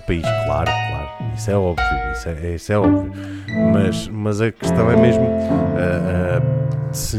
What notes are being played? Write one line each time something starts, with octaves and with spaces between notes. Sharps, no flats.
A2 E5 F#5
D#5 F#5 A#5
A2
G#1 A#4 F#5
G2 D4
A2 E3 A3 B6
F2 C3 G#3
A3
G1 F2
F3
B2 D3 C5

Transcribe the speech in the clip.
país. Claro, claro, isso é óbvio, isso é, isso é óbvio. Mas, mas a questão é mesmo se